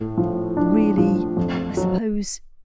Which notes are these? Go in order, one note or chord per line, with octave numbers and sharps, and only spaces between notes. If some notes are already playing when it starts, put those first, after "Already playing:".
Already playing: A2
F3
D4
F3
F2
F#3